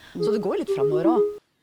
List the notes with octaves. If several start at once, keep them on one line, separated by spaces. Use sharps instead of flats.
G#4
G4
G#4
F#4
E4
G#4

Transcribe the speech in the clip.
Så det går litt framover òg.